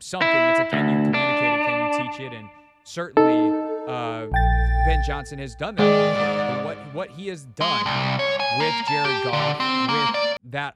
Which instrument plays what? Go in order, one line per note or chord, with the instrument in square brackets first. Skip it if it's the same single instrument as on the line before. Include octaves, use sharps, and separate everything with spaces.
[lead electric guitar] E4
D2
D4
[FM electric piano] D#4 [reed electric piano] A4
[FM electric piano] A#1 G5 A6
[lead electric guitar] D#3 G5 [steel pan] G#3 [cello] D5
[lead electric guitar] G#2
G#3
C2
C#5
G#5
A#3
A5
G4
D3
C4
A#3
D5